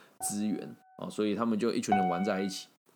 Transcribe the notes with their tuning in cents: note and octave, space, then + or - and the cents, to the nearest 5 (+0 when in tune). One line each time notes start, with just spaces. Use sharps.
F#5 +25
F#5 +5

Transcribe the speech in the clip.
资源哦，所以他们就一群人玩在一起。